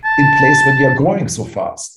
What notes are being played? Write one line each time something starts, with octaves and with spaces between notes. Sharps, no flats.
A5